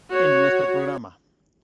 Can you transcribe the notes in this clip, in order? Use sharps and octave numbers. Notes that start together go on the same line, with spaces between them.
F#4 C#5